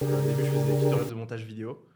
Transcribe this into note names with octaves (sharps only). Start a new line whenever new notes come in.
C#3 D4 G4 G#4 A#4